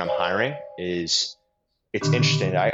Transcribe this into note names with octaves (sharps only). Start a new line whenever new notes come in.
C5 D5 D#5 G#5
A#2 D3 D#3 B3 D4 G4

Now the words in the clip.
I'm hiring is it's interesting. I,